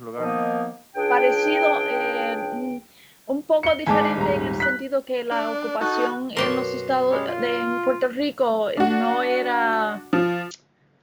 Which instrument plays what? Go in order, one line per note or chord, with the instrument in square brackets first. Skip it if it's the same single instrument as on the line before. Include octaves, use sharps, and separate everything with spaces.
[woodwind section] D#3 F3 A#3 B3 D#4
C#2 D4 G#4 G5
[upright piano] C#7 G7
[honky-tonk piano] G#1 G#3 [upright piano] G#5 A5 D6
[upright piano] D#1 A#5
F#6 B6
[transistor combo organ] D4
[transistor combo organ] D#4 A4 [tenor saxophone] F#4
[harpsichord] F#2 F#5 C6 [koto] B2 G4 A#4
[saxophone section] G3 G#3 C#4
F4
[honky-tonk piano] D4 F#4
F3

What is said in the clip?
lugares. parecido, eh, un poco diferente en el sentido que la ocupación en los estados, de, en Puerto Rico no era,